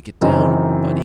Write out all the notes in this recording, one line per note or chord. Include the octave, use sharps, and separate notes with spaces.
F#2 C#3 E3 C4 D#4